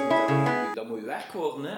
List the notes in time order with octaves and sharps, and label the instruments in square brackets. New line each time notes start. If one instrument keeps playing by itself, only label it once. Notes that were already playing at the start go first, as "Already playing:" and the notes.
Already playing: [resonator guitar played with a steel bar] C#4 [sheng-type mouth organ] G#4
[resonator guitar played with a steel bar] E4
C#3
B3